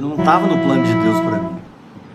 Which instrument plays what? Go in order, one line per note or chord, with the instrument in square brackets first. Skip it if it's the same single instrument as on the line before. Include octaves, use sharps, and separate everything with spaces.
[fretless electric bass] F3 F#3 [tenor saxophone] E4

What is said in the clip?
não estava no plano de Deus para mim.